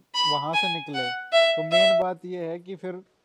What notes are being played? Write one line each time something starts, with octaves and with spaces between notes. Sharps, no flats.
B5
G#5
F#5
E5
E5